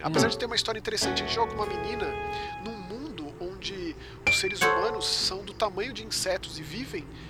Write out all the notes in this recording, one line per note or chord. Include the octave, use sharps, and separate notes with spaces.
A#3 C4 G4 A4 C#5
D#1 A3 C#4 F#4
G#4 G#5
D7
A4 C5 C#5 F#5